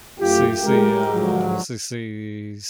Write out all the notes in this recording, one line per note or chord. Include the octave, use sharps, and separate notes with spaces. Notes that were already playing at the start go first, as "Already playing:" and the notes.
F#2 A3 F4 G4
G#3 G4 A#4
G#2 D3 F3 F#3